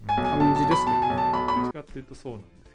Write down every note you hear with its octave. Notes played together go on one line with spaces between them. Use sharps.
G#5
B1
G#5
B1 A5
A5
B1
B5
B2 A5
G#5
B1
A5
B1 B5
B5
B2